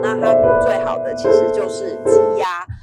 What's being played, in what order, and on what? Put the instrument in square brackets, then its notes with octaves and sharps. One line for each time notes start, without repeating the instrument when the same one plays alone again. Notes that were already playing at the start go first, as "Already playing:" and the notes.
Already playing: [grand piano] B2 G4 A4 B4 C5
D5
C5 E5
B4 D5
A4 C5
A4 C5